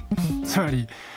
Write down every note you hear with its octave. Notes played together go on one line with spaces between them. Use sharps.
G#3
F3
D#3
C#4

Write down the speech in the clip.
つまり